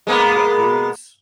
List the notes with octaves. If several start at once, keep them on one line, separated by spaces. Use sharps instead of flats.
G#3 A#3 B3